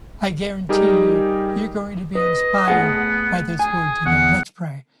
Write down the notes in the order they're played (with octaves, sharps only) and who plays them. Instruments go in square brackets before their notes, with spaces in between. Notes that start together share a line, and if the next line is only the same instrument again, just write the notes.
[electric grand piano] G3 D#4 G4 G#4 A#4
[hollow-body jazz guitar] B4 [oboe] D#5
[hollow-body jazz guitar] A3 G#4 F#5 [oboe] B3
[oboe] G#4 [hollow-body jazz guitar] G#5
[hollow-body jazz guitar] E2 [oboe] F#5